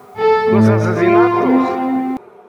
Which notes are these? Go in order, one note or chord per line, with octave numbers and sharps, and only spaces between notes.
A4
A2
F4
C4